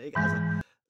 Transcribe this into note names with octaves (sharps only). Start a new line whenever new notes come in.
G#2 E3 G#3